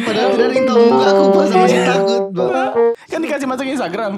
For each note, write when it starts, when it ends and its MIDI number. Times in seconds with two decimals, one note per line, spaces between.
0.22 0.35 55
0.36 0.49 36
0.56 0.70 72
0.75 0.86 58
0.90 1.04 48
1.05 1.46 55
1.54 1.67 66
1.68 1.92 47
1.93 2.23 55
2.38 2.51 47
2.54 2.68 60
2.75 2.89 58